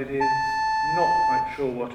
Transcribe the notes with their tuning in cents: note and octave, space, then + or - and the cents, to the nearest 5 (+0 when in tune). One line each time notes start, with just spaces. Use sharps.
A5 -5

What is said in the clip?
it is, not quite sure what